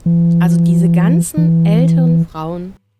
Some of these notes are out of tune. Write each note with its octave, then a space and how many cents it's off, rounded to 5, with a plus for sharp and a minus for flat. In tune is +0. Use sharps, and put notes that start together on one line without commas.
E3 +45
E3 +5